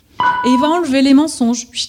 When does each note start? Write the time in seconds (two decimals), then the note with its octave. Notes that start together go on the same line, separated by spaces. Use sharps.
0.20 B5 F#6